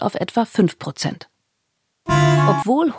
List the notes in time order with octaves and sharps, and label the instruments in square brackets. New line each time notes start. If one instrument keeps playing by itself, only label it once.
[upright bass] D3 [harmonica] E4 F4
[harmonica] C#4